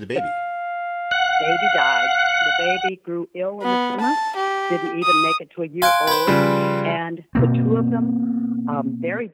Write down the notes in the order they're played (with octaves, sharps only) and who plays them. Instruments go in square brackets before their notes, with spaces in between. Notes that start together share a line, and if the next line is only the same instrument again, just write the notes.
[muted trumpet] F5
[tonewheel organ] F#5
[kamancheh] B3
A5
G4
D#6
[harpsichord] F5 G#5 [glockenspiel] C6 F#6 D7
[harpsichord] B4 C5 [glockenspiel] G#6
[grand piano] C#3 F3 G3
[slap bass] B2 A#3 C4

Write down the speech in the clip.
the baby? The baby died. The baby grew ill in the summer, didn't even make it to a year old, and the two of them um, buried